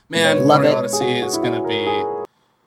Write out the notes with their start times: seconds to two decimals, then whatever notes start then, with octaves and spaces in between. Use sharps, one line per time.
0.14 A#2 G#3 B3 B4
0.25 C#5
0.35 B4
0.58 C#5
0.93 G#4
1.01 F#4
1.22 F#4
1.33 E4
1.43 F#4
1.64 A#4
1.87 G#4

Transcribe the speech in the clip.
Man Love mario it. odyssey is gonna be